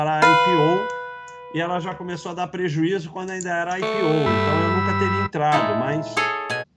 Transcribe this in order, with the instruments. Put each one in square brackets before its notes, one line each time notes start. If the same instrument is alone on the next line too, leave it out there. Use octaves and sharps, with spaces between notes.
[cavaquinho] B4 F5
[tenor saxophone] A3 [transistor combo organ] C#6
[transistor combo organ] G2 B5 E6
[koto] A#2 G#3 D#4 E4 A4
G#4 A4 C#5 D#5
B2 G#5